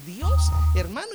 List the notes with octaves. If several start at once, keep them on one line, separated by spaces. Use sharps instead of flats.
D#2
D#2